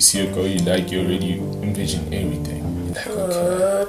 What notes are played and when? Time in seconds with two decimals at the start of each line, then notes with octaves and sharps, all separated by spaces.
0.15 G2 D5
0.57 F3
0.98 G2
1.40 D3
1.82 D#2
2.23 D3
2.65 F2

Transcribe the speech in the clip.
see a girl you like, you already envision everything. Oh,